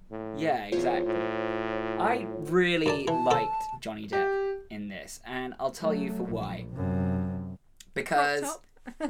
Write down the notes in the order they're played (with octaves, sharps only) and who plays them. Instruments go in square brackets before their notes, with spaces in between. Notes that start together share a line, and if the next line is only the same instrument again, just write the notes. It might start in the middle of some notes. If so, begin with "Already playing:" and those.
[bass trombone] A2
[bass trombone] E2 [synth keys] F4 C5 C#5
[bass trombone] A2
[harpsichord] F#2 D5 A5
[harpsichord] E3 [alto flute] A5
[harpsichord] C4 A4
[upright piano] G4
[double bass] F#3 A3
A#1
F#2 C3